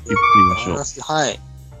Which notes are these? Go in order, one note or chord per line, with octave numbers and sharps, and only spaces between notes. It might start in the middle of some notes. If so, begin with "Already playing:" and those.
A#4
C#6
D6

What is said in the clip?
ゆっくり行きましょうはい。